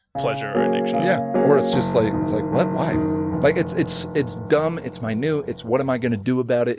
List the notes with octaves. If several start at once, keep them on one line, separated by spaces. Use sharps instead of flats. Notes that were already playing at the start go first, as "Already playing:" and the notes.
C#3
F#3 A#3 C#4 G#4
C#3
F#3 A#3 C#4 G#4
F#1
F#2 D#3
F#1
F#2 D#3
F1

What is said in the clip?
pleasure or addiction of Yeah. it. Or it's just like, it's like, what? Why? Like it's, it's, it's dumb. It's minute. It's what am I going to do about it?